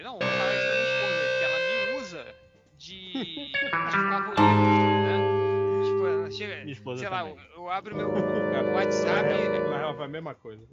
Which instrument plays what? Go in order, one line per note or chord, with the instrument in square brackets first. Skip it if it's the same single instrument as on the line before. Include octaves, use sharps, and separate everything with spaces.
[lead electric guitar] C5 D5
[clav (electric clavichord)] C#5
E3
G3
[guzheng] G#2 [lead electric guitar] G4 A5
[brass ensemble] D#2 G#2 F#3 A#4 B4 D5